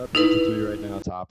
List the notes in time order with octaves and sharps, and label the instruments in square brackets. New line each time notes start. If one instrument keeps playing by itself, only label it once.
[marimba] D#4 E4 B4